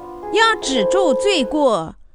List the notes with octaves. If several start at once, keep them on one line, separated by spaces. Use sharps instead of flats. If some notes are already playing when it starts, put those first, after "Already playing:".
Already playing: B3 D4 F4
G#4
A3 C4 E4 A4
B4